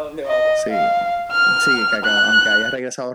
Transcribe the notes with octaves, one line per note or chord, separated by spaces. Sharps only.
D#5
F5
F6
F#6